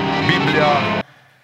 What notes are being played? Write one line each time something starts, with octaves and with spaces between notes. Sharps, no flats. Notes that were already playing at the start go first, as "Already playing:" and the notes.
Already playing: F#2 D#3 G3
G4
F#4
A4
G#4
G4
F#4
G#2 F3 A3 F4